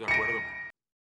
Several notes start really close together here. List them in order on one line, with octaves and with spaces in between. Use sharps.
C#7 A#6 D7